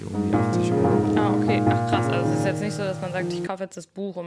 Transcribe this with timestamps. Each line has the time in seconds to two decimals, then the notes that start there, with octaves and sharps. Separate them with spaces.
0.14 G#2
0.33 A#2
0.52 F3
0.71 C#3
0.84 A#2
0.91 G#2
1.03 G#2
1.16 A#2
1.28 G#2
1.48 A#2
1.66 A#2
1.92 A#2
2.04 C#3
2.24 D#3
3.20 F3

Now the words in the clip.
die um die 80 Euro. Ah, okay. Ach krass. Also es ist jetzt nicht so, dass man sagt, ich kaufe jetzt das Buch und